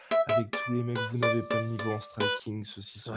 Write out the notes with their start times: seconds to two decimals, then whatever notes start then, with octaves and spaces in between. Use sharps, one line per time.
0.11 E5
0.29 E5
0.53 D5
0.95 B4
1.22 D5
1.50 D5
1.79 D5
2.20 B4